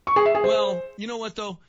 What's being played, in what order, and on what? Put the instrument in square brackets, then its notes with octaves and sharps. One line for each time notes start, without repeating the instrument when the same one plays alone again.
[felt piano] C#6
G#4
E5
G#4
C5